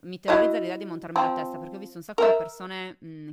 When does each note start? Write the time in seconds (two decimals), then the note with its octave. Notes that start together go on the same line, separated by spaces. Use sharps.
0.28 E4 F#4 D#5
1.16 F3 C4
2.18 A#4 E5